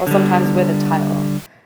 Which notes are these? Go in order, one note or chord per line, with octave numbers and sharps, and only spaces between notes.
D3 G3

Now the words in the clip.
or sometimes with a title.